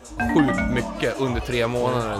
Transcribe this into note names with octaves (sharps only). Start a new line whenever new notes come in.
A#3
D4
C4
F#3
A3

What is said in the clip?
sjukt mycket under tre månader.